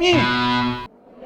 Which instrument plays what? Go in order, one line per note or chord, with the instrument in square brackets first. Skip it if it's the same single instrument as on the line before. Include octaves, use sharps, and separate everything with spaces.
[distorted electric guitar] B2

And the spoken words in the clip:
mim.